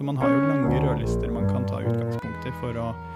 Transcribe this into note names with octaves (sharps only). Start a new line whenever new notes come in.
C#4
D2
A#1
G2
A#2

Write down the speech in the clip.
Og man har jo lange rødlister man kan ta utgangspunkt i for å